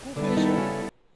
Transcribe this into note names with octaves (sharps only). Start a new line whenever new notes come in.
D3 G3 B3 D4 E4 A4
D#3 D#4
C#3 C#4